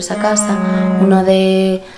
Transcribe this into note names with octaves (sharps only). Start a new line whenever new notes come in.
G#3
F#3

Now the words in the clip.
esa casa, uno de